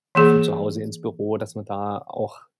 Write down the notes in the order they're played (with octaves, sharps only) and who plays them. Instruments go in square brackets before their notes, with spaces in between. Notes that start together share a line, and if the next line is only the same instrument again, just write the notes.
[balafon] E3 A#3 G#4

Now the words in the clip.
von zu Hause ins Büro, dass man da auch